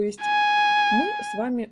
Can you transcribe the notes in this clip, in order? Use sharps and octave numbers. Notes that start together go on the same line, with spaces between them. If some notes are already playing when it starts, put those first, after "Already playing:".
G#5